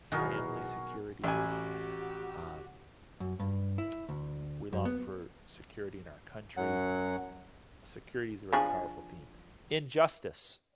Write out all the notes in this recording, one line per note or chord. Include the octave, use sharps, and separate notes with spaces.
E2 B2 D#3 F#3 F#4 G#4 A#4
A1 F#4 G4 G#5
F#2
G2
E4
D2
F#2
B3
F#2 F#3 F#5
F3 D4 G#4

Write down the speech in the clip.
family security. Um, we long for security in our country. Security is a very powerful theme. Injustice,